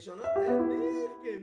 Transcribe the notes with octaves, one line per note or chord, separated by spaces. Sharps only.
E5
G4
B3
E4